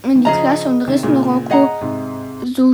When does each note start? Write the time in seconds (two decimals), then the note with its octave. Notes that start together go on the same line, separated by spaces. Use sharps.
0.16 D#3
0.25 C#3 F3 G#4 D#5 A#5
0.87 C3 D#3
1.03 A#2 C#3
1.50 G#4 D#5 F#5 A#5
1.81 G#2 C3